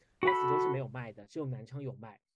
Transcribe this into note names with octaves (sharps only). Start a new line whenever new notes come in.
F#4 A4 B5